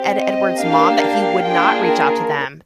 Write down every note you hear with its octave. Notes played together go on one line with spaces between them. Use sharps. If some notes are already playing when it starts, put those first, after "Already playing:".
Already playing: C4 G4
D#5
A#3 D4 G4 F5
F5
A#3 D4 F4 G#4 G5
A#4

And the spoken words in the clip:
Ed Edwards' mom that he would not reach out to them.